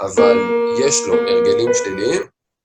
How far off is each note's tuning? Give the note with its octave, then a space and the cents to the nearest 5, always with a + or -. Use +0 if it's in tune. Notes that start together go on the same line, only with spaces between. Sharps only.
A#3 +15
A#3 +25
B4 -5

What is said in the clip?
אבל יש לו הרגלים שליליים,